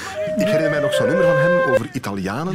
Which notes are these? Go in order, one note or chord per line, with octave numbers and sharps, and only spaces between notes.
D#5
D#5
D5
D5
C5
B4
C5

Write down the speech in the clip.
Ik herinner mij nog zo'n nummer van hem over Italianen.